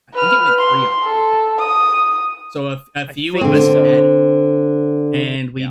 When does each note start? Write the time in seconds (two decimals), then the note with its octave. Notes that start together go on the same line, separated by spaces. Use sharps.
0.14 B4 F6
0.59 C6
1.03 A4
1.59 D#6
3.41 D3 C4